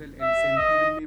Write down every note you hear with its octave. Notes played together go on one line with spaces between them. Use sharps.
E5
D#5